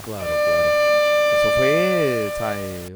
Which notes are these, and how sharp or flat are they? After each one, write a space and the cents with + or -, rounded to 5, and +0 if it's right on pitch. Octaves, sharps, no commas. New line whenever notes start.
D5 +20